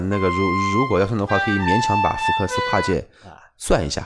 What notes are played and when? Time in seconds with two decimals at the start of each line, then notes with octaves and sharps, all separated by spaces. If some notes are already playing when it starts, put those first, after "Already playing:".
0.12 C6
1.27 G4
1.59 A5
2.12 A5
2.49 B4